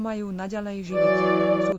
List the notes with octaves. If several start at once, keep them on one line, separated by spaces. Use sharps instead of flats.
E3 F#3 D5